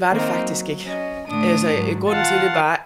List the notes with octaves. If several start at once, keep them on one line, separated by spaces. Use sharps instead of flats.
D#3 A#3 C4 D#4
F#3
C#4 D#5
A2 D3 A3 D4 D#6
G#2 F#3
D#3 F4 F5 F#5 A5 A6